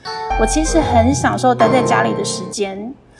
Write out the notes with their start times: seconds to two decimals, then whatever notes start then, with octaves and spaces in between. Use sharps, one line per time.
0.05 F#4 A4
0.30 F1 G5
0.65 A#1 C5
0.83 F2 G#5
1.12 B2
1.60 F#2 C3 D#3 A3 C6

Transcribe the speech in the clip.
我其实很享受待在家里的时间。